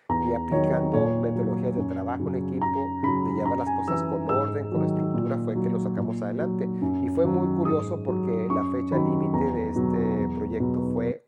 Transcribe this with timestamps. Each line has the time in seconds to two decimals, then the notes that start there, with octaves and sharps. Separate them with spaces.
0.09 E2 A#5
0.51 D#3 F#3 C#5
0.93 A#2 C#5
1.35 F#3
1.77 F#2
2.20 C#3 F#3
2.61 F#2 A#5
3.03 C#3 F#3 B5
3.46 F#2 A#5
3.67 G#5
3.88 E3 E6
4.29 G#2 E6
4.72 D#3 F#3
5.14 A#2
5.55 F#3
5.98 A#2
6.40 F#3
6.82 F#2
7.23 D#3 F#3
7.65 G#2 D#6
8.08 F#3
8.50 F#2 C#6
8.92 D#3 F#3 B5
9.33 E2 A#5
9.76 B2 F#3
10.18 E2
10.60 B2 F#3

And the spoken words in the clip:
y aplicando metodologías de trabajo en equipo, de llevar las cosas con orden, con estructura, fue que lo sacamos adelante. Y fue muy curioso porque la fecha límite de este proyecto fue